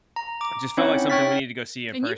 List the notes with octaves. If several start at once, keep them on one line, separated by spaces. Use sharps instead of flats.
A#5
D6
C4 C#4 D#4 E4 C#5 F#5
C#5 G5 C#6 F6 A6 B6